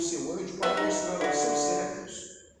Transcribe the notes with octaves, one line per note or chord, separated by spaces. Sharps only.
B3 B4 E5
D#4
D3 E4 F#4